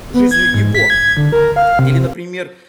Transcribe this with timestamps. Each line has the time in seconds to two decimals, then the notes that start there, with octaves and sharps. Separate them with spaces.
0.14 B3
0.31 G#6
0.54 G#2
0.75 B6
0.90 G#6
1.17 D3
1.32 A#4
1.56 F5
1.79 C3